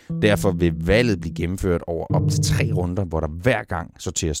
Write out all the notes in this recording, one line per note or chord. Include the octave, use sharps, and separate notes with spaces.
E3
G2 A#2 D3 D#3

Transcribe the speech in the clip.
Derfor vil valget blive gennemført over op til tre runder, hvor der hver gang sorteres